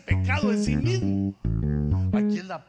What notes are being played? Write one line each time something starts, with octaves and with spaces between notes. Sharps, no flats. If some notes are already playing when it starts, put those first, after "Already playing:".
F#2
G#3
D2
A#2
G2
A1
D2
F#2
G#3